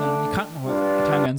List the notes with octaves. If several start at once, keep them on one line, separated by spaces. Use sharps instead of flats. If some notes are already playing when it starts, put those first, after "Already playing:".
Already playing: D3 A3 D4 A4
G3 D4 F4 B4